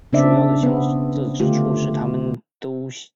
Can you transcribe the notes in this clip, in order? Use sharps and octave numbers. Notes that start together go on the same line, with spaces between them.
C#3 B3 C4 D4 D5 E5
B3
D3 A3 F4 G4